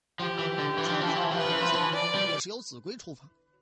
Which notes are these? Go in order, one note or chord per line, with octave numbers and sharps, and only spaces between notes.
F3 G4
E3
D3
E3
F3
E3
F3
E3
F3
E3
F3
E3 B4
F3
E3
F3
E3
F3
E3
D5
G3